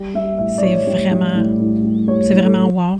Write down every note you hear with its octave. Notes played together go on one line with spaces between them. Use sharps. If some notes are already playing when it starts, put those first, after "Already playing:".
Already playing: G3
G3 E5
A2 E5
D5
A2 C#5
G3
G3
A2
A2
G3
G3 C#5
A2
A4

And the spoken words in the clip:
c'est vraiment, C'est vraiment wow.